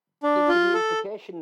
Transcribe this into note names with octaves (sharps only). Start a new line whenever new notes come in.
D4
F4
A4